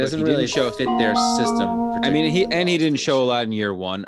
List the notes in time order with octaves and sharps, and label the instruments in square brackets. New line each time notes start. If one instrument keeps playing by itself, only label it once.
[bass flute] G#4 [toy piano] D#5 B5
[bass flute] A#3 [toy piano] F4 F#5 C6
[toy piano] F#5 D#6 E6
G#4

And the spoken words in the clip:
doesn't he really didn't show. fit their system. I mean, he and he didn't show a lot in year one.